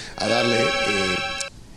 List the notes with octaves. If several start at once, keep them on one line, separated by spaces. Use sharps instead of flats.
C#5 G5 E6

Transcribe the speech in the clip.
a darle, eh,